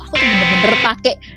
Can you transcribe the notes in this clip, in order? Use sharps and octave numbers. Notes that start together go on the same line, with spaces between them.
B3 C4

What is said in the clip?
Aku tuh bener-bener pakai